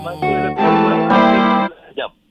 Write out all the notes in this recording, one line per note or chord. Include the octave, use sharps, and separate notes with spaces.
D2 F#4
E3 G#3 A3 C4 G4 A5
G3 A#3 E4 C5 G5